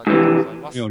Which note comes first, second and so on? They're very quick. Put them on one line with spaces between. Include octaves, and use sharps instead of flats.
G#2 E3 C3 F2